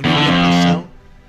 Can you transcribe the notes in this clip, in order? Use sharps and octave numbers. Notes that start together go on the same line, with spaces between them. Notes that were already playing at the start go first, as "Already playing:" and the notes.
E2
D3
F2